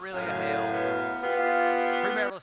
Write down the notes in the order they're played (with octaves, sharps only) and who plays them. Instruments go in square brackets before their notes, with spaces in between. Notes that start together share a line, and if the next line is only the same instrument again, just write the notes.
[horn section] F#2 A2 F5
[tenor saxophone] B3
[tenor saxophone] B3 [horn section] F4 G4